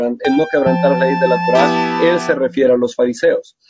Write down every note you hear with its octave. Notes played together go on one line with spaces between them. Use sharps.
G5
F3 A5
B3 E4 G4